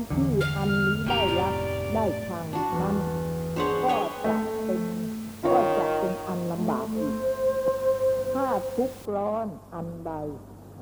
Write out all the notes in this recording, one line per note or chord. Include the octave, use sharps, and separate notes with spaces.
E2 D3
F6
F1 A2 G4 G5 A#5
D5
D4 F#4
E2
D4 G#4 C5 C#5 F#5
G#4 B4 C#5 G5
A3
D#3 F4 C#5
A3
C5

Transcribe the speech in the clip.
ที่อันนี้ได้รับได้ทางนั้นก็จะเป็นก็จะเป็นอันลำบากอีกถ้าทุกร้อนอันใด